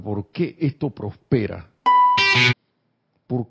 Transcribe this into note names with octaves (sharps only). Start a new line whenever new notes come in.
B5
G4
B2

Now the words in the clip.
¿por qué esto prospera? ¿Por